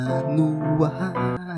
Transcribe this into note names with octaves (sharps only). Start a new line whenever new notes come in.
C3 F3 A3
C3 F3 A3
B2 B3 B5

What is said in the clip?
no ar.